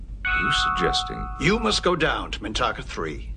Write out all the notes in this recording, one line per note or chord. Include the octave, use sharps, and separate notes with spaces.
F#5 C#6 D#6 E6